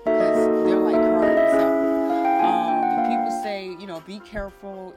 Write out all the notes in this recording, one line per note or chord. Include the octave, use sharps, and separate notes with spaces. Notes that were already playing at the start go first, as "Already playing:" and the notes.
A#3 D#4 F#4 A4 E5
D#5
A#3 D#4 F#4 A4
A#3 D#4 F#4 A4
A#3 D#4 F#4 A4 E5
C#4 E4 G#4 D#5
E5
C#4 E4 G#4
C#4 E4 G#4
C#4 E4 G#4 F5
G5
A#3 D4 F4 G#5
A#3 D4 F4 G5
F#5
A#3 D4 F4 F5
G5